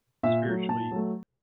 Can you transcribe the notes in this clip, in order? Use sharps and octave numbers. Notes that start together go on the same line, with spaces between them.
A#2 E5
F#3 A3
A#2 A5
F#3 A3